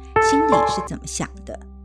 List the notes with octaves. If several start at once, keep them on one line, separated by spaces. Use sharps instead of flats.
A4
D5 G#5 C6